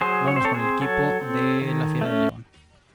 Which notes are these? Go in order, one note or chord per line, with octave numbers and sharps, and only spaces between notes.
F#3 G#4 C5
C#5
C5
C4 A4 C#5
G#4 C5
F#3 A4 C#5
C4
D#3
A3 C#4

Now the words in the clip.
vámonos con el equipo de la Fiera de León.